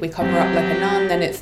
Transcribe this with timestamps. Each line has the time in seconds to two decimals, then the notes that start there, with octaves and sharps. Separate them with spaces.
0.21 F#3 C4 G4